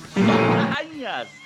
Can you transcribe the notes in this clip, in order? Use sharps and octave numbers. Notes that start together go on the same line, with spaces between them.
A#2 F3 G3 A3 C#4